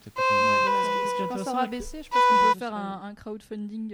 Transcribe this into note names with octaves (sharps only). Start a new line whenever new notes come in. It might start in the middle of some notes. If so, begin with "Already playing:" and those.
C5
B4
B4